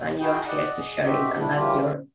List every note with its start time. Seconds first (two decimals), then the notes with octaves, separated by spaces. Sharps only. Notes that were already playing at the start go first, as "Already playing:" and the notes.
0.20 D#4 E4 F#4 G#4 G5
0.47 D5 D#5 F#5
0.77 G#4
1.03 C4 D#4 F#4 G4 E5
1.39 D4 E4
1.55 C#3 E3 G3 A#3 F4 G4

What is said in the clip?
and you are here to share it and that's your